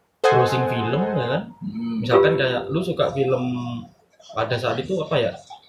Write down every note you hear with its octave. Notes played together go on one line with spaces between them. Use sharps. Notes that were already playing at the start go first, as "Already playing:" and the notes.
A4 C5 D#5 F#5 G#5
F4 G4 B4 E6